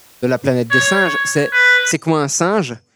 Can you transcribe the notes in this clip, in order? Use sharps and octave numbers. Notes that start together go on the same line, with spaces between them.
C#5
B4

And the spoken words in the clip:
de la planète des singes. C'est c'est quoi un singe?